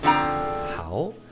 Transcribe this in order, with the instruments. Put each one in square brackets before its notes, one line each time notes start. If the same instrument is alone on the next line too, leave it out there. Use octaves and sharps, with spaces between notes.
[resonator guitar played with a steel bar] D3 F3 C4 G5 A#5